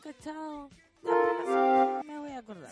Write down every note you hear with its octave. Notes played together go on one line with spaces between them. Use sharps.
F4 A4 A#4
C4 G4 F5